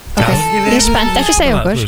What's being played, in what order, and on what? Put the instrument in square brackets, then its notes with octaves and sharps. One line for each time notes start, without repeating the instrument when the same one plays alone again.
[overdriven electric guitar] A4
A#4
A4
A#4
A4
G#4